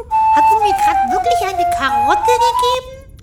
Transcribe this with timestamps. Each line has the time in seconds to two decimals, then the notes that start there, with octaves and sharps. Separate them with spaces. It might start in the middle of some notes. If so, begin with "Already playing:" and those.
0.11 A5
0.60 G#5
0.69 G5
0.79 G#5
0.93 G5
1.08 F#5
1.25 F5
1.41 F#5
1.53 F#5
1.56 F5
1.89 G#5
2.22 A5
2.38 A#5
2.54 B5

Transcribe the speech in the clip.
hast du mir gerade wirklich eine Karotte gegeben?